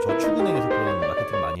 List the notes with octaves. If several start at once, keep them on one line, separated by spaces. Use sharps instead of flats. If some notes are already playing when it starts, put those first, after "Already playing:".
Already playing: A#4 B4
E4
D#4
G4
G4
C5
C#5
D5
D5
C#5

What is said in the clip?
저축은행에서 그런 마케팅 많이